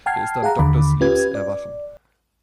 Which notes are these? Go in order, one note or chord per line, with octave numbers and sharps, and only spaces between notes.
F#5 G5 A5 F6 G#6 C7
G#4 F5 F#5 A#5
D#2 D3 B5 D6
C#4 F4 G4 B4 G#6
D5